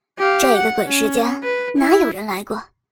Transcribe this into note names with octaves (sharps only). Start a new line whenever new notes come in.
G4 F5
F#5
C#4
B4
E4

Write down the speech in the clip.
这个鬼时间哪有人来过？